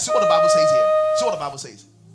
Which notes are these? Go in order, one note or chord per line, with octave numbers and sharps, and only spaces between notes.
D#5